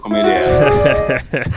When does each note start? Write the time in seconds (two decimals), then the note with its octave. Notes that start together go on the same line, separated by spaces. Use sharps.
0.11 E4
0.24 F#4
0.35 C5
0.49 D5
0.62 G#4
0.74 D5
0.87 D#5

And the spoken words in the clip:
como ele era.